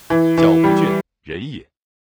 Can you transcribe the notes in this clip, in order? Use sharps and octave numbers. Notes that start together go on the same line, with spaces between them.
E3
E3
G3